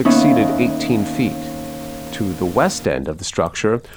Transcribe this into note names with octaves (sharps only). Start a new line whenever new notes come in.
D#2 B3 C#4 D#4 E5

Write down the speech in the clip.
exceeded eighteen feet. To the west end of the structure